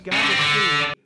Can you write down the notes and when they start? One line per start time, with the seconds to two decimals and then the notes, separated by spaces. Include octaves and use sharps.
0.13 C#3
0.21 D3
0.30 C4
0.39 D3